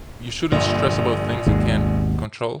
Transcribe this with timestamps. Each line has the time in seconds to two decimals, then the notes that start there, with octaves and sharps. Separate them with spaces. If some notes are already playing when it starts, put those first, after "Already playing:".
0.52 A#1 G2 D3
1.46 G#1 D#2 B2 G#3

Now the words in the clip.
you shouldn't stress about things you can't control.